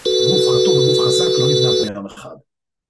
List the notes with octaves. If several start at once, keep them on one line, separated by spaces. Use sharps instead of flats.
F#4 A4 B4